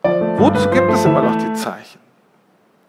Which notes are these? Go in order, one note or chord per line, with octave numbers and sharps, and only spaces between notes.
F3 D5
A3
G2
G2 B4
F3 C5
A3
E3 E5
A3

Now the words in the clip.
Wozu gibt es immer noch die Zeichen?